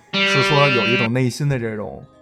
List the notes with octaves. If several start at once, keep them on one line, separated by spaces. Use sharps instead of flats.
G3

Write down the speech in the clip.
是说有一种内心的这种